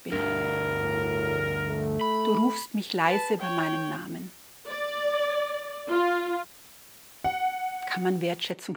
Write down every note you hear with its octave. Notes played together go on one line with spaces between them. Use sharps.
D2 G2 A#4
A2
A3
B5
B4 A5
C#5 G5
D5
F4
F#5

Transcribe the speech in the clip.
bin. Du rufst mich leise bei meinem Namen. Kann man Wertschätzung